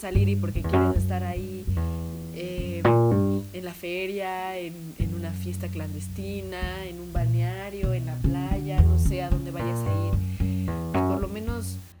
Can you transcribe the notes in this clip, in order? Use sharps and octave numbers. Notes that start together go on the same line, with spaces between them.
G2
F#2
E2
F#2
F#2
G2
F#2
E2
F#2
A#2
G2
F#2
E2
A#2
B2
C#3
D3
E2
C#3
C#3
A#2
G2
F#2
F#2
E2
F#2
F#2
F#2